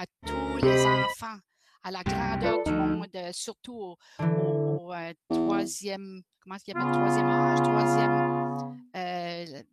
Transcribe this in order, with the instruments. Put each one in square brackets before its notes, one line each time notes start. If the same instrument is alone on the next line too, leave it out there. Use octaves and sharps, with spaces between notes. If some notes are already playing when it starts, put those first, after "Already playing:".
[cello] D2 A#4
[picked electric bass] C3 [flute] G4 [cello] C5 D#5 [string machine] B5
[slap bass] C2 F#2 B2 [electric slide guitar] G4
[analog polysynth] F4 B4 D5 [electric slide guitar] A4
[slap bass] D2 [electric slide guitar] F3 F#4 A4 [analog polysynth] D#4
[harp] D3 E3
[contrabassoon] E2
[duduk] C#3 [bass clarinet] B3 [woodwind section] F4